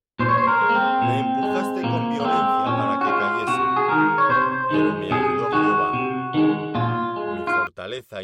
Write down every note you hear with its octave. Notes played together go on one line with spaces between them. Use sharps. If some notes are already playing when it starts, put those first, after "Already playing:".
A#2 C5
C#5
C5
A#4
G#3
A#3
C4
A#2
G#3
A#2 A#3
A#3
G#3 C4
A#2 C#4
F#4
G#3 F4
C3 F#4
G#4
D#3 G#3 A#4
C#5
C3 C5
D#3 G#3
C3 G#4
D#3 G#3 F#4
C3
D#3 G#3
A#2 F4
G#3
F4